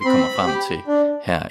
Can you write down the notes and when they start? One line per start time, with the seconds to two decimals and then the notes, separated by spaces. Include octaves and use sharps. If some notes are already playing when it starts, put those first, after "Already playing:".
0.01 C6
0.05 C4 B5
0.46 G4
0.87 D4